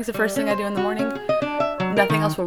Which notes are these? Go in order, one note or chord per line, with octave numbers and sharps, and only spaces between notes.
G3
C#4
C5
F#4
C#4
G#4
D#5
D4
E5
F#3
A#4
D#3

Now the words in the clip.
is the first thing I do in the morning, nothing else will